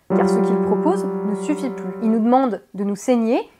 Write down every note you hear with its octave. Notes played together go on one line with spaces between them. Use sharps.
F#3 G3 F4